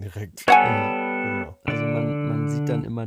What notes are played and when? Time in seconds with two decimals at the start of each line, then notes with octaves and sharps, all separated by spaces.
0.48 G3 B3 A4 C#5 F#5 G#5
1.68 D3 D5